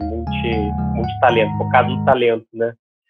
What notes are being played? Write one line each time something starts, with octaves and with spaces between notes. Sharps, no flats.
D#2 F5
C#3 F3 G#3 G#5
D#2 F#5
C#3 F3 G#3
G#2 F#5
D#3 G#3 A#5
G#2
D#3 G#3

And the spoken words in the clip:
Multi, multi talento, focado no talento, né?